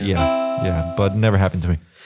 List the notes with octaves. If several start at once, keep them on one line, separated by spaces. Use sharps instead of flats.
C4 E4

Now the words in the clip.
yeah. yeah, yeah, but never happened to me.